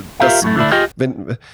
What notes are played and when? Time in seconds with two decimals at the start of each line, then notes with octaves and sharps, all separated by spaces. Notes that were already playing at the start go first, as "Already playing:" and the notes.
0.20 F4 G4 A#4 E5 F5
0.42 F#2 A2 A3
0.56 D3 A3 D4 E4
0.72 F4 G4 G#4 D#5 G5